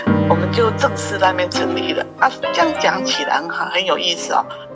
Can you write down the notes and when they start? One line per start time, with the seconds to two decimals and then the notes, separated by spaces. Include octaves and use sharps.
0.07 G2 D#3
1.55 C4 E4 F#4
2.43 C#5 E5 B5 C6
2.62 E4 D5 D#5 F5
2.75 D#4 F#4 G5 F6
2.91 C4
3.14 F5 A5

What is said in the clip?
我们就正式那边成立了啊。这样讲起来很好，很有意思哦。